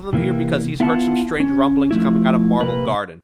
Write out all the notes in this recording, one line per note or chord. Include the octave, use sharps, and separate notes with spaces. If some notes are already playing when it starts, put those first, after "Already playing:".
C3 E3 A#3
B3 E4 F4 F#5 A5
C#4
F3 A3 E4
C3 A#3 B4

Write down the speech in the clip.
of them here because he's heard some strange rumblings coming out of Marble Garden.